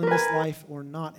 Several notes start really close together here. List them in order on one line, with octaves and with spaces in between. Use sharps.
A#4 B4 G#5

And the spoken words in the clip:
in this life or not.